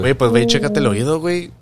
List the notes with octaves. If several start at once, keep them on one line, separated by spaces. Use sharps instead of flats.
A#3
G#3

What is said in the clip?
Güey, pues ve y chécate el oído, güey.